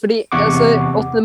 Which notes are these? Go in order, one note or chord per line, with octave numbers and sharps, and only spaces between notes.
E2 C3 F#5 C#6 D6